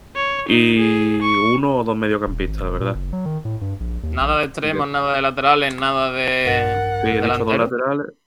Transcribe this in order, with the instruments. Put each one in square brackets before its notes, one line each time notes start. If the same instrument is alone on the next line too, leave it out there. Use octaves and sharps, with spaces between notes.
[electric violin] C#5
D#4
G#4
C#6
[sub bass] D#1
G#1
E1
A#2
F#1
F#3
D#3
A2
G2
A#1
D#2
A#1
[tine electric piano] A#1 G2 A6 [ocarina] A#4 [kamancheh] F#5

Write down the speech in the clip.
y uno o dos mediocampistas, la verdad. Nada de extremos, nada de laterales, nada de. Sí, he dicho dos laterales.